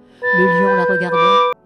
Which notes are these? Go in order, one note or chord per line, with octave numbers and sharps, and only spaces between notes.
B4 A6
G6
B4 D6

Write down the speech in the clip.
Le lion la regardait,